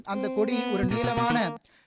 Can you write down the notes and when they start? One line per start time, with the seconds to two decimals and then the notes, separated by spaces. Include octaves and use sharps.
0.12 C4
0.52 B3
0.83 B2
0.91 A#2 A#3
1.03 B2
1.17 B2
1.30 D#3